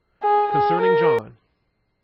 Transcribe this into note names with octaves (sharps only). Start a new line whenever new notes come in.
G#4
G#4
A#4